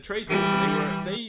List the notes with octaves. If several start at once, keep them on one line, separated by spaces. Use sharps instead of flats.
E3 G3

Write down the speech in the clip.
trade halls and they were they